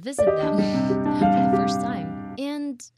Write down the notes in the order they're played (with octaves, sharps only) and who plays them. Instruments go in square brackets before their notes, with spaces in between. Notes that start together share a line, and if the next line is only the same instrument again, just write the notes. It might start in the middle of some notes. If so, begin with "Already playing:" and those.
[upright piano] D5
[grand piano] G4 [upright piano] D#5
[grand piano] D4
G3
C3
G4
D4
[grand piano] G3 [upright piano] F5
[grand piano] C3
G4